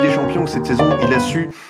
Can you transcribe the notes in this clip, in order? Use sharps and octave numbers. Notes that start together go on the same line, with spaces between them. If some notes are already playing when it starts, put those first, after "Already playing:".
Already playing: C#4 C#5
D#3
D2
D#3
D#2
D#2
D3 D5
C#5
D#2 C5
G2 B3 B4
D3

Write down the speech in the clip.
des Champions où cette saison il a su